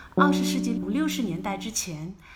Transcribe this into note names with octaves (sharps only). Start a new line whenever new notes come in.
F#3 D4